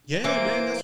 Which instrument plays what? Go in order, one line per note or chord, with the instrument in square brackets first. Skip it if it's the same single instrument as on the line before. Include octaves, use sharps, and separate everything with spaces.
[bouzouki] E3 A#3 [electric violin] C5 D7